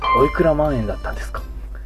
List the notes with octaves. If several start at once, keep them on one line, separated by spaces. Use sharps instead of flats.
C6 D6